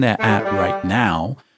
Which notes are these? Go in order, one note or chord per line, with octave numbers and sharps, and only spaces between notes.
A3
G3
A2
G3